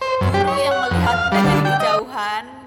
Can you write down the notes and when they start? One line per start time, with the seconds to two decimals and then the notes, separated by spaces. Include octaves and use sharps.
0.01 C5
0.21 F#2
0.34 G4
0.48 C#5
0.71 F#5
0.91 F2
1.06 F5
1.32 G3
1.44 D3
1.65 G5
1.80 D#5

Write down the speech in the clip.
guru yang melihatmu dari kejauhan